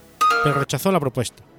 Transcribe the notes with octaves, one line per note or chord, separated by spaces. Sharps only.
D#6
A#3 D#4 F6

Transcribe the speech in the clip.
pero rechazó la propuesta.